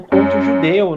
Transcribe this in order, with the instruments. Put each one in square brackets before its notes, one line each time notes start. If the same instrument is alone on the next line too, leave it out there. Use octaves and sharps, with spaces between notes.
[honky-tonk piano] F#2